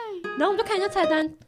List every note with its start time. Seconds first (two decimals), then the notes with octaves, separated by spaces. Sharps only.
0.24 G#4
0.50 G4
0.77 D#5
1.04 D#5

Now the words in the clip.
然后我就看一下菜单，